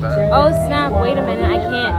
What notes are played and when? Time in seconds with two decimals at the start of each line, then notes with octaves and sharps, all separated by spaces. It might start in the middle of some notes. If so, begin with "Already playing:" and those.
0.08 D#5
0.33 E5
0.57 F5
0.93 D5
1.36 F4
1.51 F5
1.67 F#6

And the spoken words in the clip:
that. oh snap! Wait a minute, I can't.